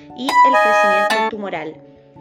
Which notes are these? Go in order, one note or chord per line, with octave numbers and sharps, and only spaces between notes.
B5
D#5 G#5
A3 A5